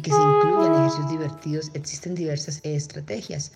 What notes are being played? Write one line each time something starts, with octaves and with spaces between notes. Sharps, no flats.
G#4
E4